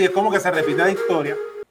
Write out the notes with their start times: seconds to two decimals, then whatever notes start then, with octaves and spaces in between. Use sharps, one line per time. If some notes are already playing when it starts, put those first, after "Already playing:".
0.10 F#4
0.54 A#4
0.62 G#4
0.69 F#4
0.78 G#4
0.97 A#4
1.26 G#4